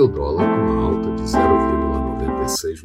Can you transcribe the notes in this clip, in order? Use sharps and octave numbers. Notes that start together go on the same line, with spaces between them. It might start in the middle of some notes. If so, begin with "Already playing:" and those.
Already playing: D3 G3
F3 A3 C4 E4
A3 C4 E4 G4 C5
G3 C4 G4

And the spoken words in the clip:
o dólar com uma alta de 0,96,